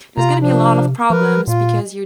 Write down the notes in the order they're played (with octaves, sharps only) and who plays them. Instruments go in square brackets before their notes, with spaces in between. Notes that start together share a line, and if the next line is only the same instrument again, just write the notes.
[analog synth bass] C3 [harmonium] F4 A#5
[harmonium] F3 D4
[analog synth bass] F3 [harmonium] A#4 B4
[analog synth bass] A#2 [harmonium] F4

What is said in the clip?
there's going to be a lot of problems because you're